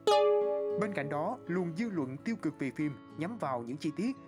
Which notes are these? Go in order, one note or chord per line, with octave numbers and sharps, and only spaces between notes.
G#4 D5